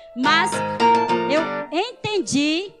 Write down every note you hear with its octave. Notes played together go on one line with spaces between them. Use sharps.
G#2 D#3 G#3 A#5
G#2 D#3 G#3
A2 F3 A#3 A#5
A5
A2 F3 A#3 A#5
D3 G3 B3 D4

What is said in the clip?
Mas eu entendi,